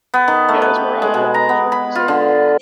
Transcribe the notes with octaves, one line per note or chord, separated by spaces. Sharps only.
B3
D#3
A3
B4
G4
G#3
B2
A#5
B3
B5
F4
D3